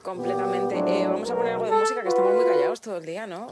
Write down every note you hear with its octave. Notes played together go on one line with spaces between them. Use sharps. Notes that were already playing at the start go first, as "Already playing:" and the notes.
A#2 B3 G4
A2 F3 F#3 G#3 C4 D4
B1 B2 A#4
A4
F4 F#4 B4